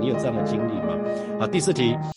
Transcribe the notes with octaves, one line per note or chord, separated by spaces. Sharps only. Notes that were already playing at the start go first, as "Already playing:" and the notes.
Already playing: D2 D3 F3 G#3 D5
D2 D#5
D3 F3 G#3 F5
A#2 D#5
D#5
G#3 D5
A#2 D#5
G#3
D#2
D#3 F#3
D#5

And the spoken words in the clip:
你有这样的经历吗？好，第四题，